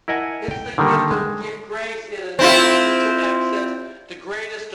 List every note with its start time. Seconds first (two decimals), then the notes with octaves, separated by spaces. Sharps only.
0.08 E4 A#4 D#5 F#5 G#5 A5
0.51 G5
0.78 D3 D#3 G3 A#3
1.11 G#3
2.39 C4 E4 F4